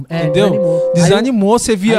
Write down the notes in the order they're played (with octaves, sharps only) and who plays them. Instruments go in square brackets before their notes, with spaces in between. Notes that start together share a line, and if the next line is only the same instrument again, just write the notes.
[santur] D4 F#4 C5
G3
D4 F#4 C5
G3
C4 E4 B4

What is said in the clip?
É, entendeu? desanimou. Desanimou, você Aí, via.